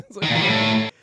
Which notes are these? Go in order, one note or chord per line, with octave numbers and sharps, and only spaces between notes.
D#3
A#2
D#3
G3
A2